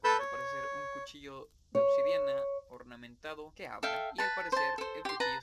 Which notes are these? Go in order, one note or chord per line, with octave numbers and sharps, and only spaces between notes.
A4 B4 A5 B5 E6 G6
C#5
C#5
A4 E5 F5 G5
B4 A5
C5 A5
A4 C5
G4 C6
B4 A5 A#5